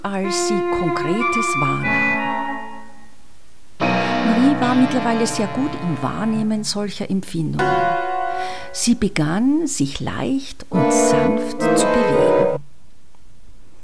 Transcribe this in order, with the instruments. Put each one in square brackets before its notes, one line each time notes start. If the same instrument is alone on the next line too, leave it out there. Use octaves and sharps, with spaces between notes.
[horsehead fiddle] F4
[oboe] D6
[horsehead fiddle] A3 C#4 [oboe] B4
[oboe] A#5
[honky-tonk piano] B1 D#7 [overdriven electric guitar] B3 A#4
[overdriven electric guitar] D3
[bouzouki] F4 [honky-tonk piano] F#4 [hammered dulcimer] B4 C#5 G5
[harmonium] A3 A#3 D4 A4 B4
E3 A3 A#3 D#4 C5 E5
G#4 A4 B4 C5 D#5
D3 D#3 F#3 D#4 B4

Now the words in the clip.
als sie Konkretes wahrnahm. Marie war mittlerweile sehr gut im Wahrnehmen solcher Empfindungen. Sie begann, sich leicht und sanft zu bewegen.